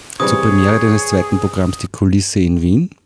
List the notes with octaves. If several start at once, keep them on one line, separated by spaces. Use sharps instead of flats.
C3 E3 G3 G#4 C#5 D#6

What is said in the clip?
zur Premiere deines zweiten Programms die Kulisse in Wien